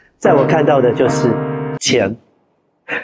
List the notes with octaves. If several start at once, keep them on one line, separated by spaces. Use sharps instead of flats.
D2 C3 D#3 A#3 D#4
D2 C3 D#3 A#3 D#4